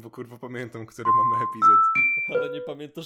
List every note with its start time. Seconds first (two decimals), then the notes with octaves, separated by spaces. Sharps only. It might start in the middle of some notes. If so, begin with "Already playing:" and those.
1.05 C6
1.62 E6
1.95 D7
2.35 B4